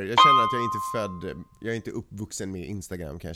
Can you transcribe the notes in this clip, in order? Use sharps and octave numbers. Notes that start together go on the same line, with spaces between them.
C6 D#6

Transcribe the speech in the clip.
Jag känner att jag inte är född, jag är inte uppvuxen med Instagram kan jag